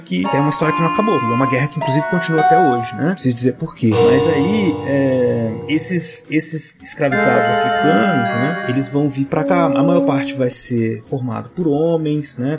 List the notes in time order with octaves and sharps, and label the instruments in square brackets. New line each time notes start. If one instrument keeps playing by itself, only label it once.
[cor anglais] C#4 [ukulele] D5 A#5
[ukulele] D4 [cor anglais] F4
[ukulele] E5 A#5
[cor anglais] F#4
[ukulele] G4 F#5
[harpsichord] G2 A#2 D3
[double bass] G#3 [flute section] A4 D#5 [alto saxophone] F5 [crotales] G6 A6 C7
[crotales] F#7
[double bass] G3
[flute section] F#4 D#5 [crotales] G#6 C7
[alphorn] C#4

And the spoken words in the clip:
que, é uma história que não acabou. Que é uma guerra que inclusive continua até hoje, né? Preciso dizer por quê. Mas aí, é, esses, esses escravizados africanos, né? Eles vão vir para cá. A maior parte vai ser formada por homens, né?